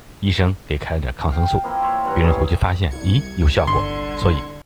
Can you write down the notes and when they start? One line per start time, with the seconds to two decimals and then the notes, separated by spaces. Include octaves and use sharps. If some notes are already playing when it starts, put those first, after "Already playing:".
1.32 F5 G5
1.64 F3 A#3 C4 E4
1.82 C5 C#5 E5
2.05 G2 E3 F#5 A#5
2.23 E3 C#4 E4 G#4
2.91 C2 G#6 C#7
3.67 G1 D3 C6